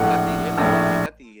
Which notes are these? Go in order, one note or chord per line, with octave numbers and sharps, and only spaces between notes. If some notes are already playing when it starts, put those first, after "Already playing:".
Already playing: A#1 A2 F#5
A#1 A2